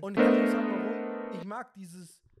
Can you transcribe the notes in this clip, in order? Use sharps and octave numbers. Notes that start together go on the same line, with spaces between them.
A3 B3 D4 A#4 C5 D#5